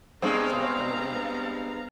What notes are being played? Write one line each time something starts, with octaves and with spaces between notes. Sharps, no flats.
G2 G#3 B3 C4 F5 A#5